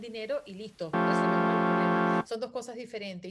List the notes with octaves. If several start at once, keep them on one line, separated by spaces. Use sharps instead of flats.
F3 A3 C#4 G4